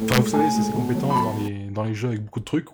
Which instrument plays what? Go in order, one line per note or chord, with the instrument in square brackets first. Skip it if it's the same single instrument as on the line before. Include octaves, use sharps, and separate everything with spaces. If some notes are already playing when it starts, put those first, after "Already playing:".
Already playing: [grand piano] A2
G#3
A2 G#5
G#3
B2
F#3
B5
B2 A5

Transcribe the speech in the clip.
Enfin, vous savez, c'est ces compétences dans les, dans les jeux avec beaucoup de trucs